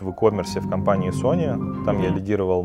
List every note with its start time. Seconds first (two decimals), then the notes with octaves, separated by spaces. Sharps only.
0.07 F5
0.19 G5
0.31 G3 A#5
0.47 G1
0.63 G3
0.80 F2
0.95 C3 C6
1.12 C3
1.28 C3
1.44 G3
1.60 C4 D6
1.77 A#1 C6
1.93 F3 A#5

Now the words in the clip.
в e-commerce в компании Sony. Там mm-hmm. я лидировал